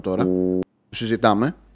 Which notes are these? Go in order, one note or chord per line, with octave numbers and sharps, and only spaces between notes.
F#2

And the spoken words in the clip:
τώρα. Που συζητάμε